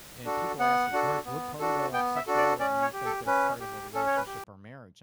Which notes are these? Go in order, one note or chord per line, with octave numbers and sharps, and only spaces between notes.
D4 F#4 A4
B3 F#5
D4 F#4 A4
B3
D4 F#4 A4
B3 G5
E5
D4 F#4 A4
D5
C#4 D5
C#5
G4
A4
C#4 B4
G4
C#4 A4
C#5
B4
G4